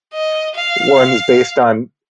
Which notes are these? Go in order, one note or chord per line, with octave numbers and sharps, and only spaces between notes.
D#5
F5